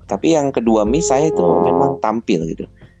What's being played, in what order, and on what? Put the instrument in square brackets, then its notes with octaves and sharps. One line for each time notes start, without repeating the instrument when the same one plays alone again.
[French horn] G#4
[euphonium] F2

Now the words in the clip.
Tapi yang kedua miss saya itu memang tampil gitu.